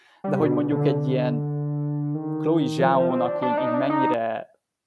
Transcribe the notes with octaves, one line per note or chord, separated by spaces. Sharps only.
G3
B2
D3
D#3
F3
F3
C4
D4
D4
D#4
D4
D#4